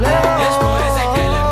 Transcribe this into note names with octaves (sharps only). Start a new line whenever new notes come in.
C3 C#4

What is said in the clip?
לראות יש פה איזה כלב